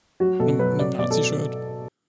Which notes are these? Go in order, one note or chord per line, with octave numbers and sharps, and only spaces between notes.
F#3 F#4
B2 A4
F#3 B4
F#3 D5
B2 D5
A4